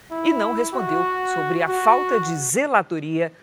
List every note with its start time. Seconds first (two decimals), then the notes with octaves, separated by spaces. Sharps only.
0.12 E4
0.74 F#4
1.69 F#4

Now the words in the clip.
e não respondeu sobre a falta de zeladoria